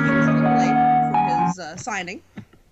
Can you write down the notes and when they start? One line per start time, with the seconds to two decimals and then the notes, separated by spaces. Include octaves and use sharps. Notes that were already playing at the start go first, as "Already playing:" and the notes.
Already playing: D#2 D#3 A#3 C#4
0.09 C#5
0.27 D#5
0.46 F#5
0.64 F#5
1.14 G#5
1.39 F3